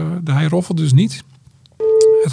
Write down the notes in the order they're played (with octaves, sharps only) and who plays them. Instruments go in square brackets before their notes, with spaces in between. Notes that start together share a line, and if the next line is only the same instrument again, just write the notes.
[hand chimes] A4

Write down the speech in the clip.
de hij roffelt dus niet. Het